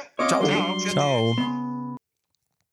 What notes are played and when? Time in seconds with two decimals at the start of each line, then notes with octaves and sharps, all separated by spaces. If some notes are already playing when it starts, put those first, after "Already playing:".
0.19 C4 C#4 F4 C#5 D#5 D6
0.40 F#3 G3 D4 C6
1.38 C#3 B3